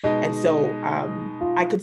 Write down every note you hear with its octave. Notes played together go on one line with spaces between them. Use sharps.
B2 G#3 D#4 D#5
F4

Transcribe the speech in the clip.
and so um, I could